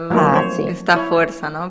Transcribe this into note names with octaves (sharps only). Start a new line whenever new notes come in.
F3 F#3 A3 A#3 D#4
C4 C5 C#5
E4 C#5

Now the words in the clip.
ah, esta fuerza, ¿no?